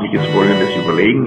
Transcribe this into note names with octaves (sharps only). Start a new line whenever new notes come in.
D3 D#3 F#4 B4 D5 B5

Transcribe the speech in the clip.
sich jetzt folgendes überlegen.